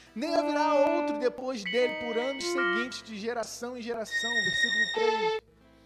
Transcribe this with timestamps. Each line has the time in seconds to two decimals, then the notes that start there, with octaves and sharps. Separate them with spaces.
0.25 D4
1.66 B6 C#7 F#7
1.78 D#4
2.22 B6
2.37 F4
2.58 D6 F6 A#6
4.11 A#6
4.96 A4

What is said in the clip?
nem haverá outro depois dele por anos seguintes, de geração em geração. Versículo 3.